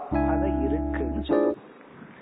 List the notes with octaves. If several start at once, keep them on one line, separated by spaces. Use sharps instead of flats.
C#2 D4 E4 E5 G#5
D4 E4 F4 G#4 C5 D5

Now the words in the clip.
அதை இருக்குன்னு சொல்லுவோம்.